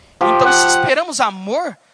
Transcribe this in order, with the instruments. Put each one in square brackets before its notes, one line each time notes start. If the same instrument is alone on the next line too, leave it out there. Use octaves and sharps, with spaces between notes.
[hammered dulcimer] F3 G4
[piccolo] F#5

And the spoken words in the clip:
Então, se esperamos amor,